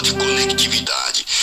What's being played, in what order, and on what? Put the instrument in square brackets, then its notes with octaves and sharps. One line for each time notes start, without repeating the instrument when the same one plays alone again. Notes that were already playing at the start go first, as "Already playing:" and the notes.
Already playing: [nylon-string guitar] E2 C3 G3
[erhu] G4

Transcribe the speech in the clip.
de conectividade.